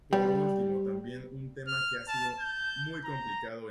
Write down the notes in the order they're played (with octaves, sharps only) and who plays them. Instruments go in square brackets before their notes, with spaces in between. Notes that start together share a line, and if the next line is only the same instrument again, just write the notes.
[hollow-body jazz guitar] G3
[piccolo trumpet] F6
A5
G6
A#5